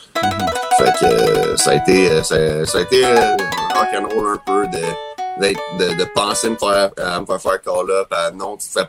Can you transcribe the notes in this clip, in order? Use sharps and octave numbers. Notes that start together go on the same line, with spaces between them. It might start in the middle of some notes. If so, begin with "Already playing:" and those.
E4 E5
F#5
E5
F#5
E5
B4 D5 F#5
E5
F#5
E5
E4 F#5
E5
F#5
E5
F#5
B4 D5 E5
F#5
E5
E4 F#5
B4 D5
E4
B4 D5
F#4 E5
G#5
F#5
C#5 G#5
B5
A5
F#5
F#4 G#5
C#5
F#4
A4 D5
F#4
A4 D5
G#4
B4 D5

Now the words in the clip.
Mm-hmm. Fait que ça a été ça, a été rock and roll un peu de, de, de, penser me faire, à me faire faire call-up, à non, tu ne fais